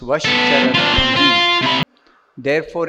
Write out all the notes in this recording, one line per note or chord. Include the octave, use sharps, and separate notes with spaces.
B3 A4
D4 F4
C4
F4
C3 B5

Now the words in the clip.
vascharad Therefore,